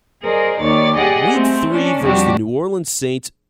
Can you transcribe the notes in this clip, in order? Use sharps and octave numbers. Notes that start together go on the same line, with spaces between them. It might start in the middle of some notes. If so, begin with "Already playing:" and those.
G#4 A#4 C5 D5 D#5
D#2 D#3 C#5 D5 A6
G4 G#4 D5 D#5 F#5 G#5
A3 C4
C#4 D4
F2 G3 D4 F#4 G4